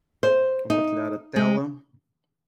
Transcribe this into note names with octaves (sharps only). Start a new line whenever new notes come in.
C5
D#4
G#3